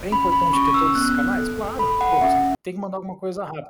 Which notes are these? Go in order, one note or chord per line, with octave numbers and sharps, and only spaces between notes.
C#4 B5
B5
C#4 C#6
E6
B3 F#6
A4
A4 B5
F#5
C#4 E5